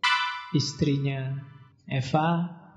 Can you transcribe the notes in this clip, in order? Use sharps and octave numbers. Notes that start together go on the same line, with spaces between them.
B5 C6 D6 E6 F#6 A6